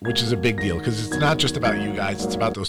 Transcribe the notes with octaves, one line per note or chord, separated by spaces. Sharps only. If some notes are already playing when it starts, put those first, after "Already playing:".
C#2 B2 A#3 G#6
G#1 G#2 D#3 A#6
E2 D#3 F#3 B3 G#6
G#1 G#2 D#3 F#3 A#3 G#6
A#1 G#2 F#3 A#3